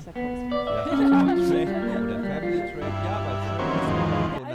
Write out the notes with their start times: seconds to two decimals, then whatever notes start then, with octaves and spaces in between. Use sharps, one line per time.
0.16 B3
0.52 D5
0.67 E5
0.91 C#4
1.12 F#3
1.26 F4
1.67 G3
1.82 A#3
2.23 G3
2.43 F4
2.82 G2 E4
3.59 D#3 E3 F#3 A#3 C4 C#4
3.86 E2 G#2 D#3 F3